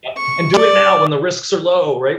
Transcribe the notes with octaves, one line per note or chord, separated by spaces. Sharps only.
C#6
D5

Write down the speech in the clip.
And do it now when the risks are low, right?